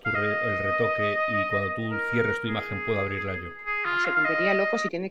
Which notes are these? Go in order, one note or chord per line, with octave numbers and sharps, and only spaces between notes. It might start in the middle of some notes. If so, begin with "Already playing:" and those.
F5
D#5
A#4
G#4
G#4
F4
F5
F5
D#5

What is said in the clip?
tú el retoque y cuando tú cierres tu imagen puedo abrirla yo. Ahí se volvería loco si tiene